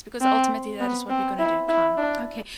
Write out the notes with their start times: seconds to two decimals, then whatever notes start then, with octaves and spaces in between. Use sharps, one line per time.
0.21 C4
0.80 B3
1.10 C4
1.39 E4
1.68 E4
1.97 D4